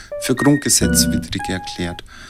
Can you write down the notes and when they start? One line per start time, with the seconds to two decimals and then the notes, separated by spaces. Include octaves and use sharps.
0.12 D5
0.37 A#6
0.81 D2 F3 A#3 B3 D5 F#6
1.39 G#5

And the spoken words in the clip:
für grundgesetzwidrig erklärt.